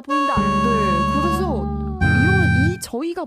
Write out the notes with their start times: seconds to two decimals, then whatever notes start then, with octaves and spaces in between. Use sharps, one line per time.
0.10 C#5
0.37 D2 G3 G#3
2.01 F2 A2 C#3 G5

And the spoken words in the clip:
보인다. 네, 그래서 아. 이런 이 저희가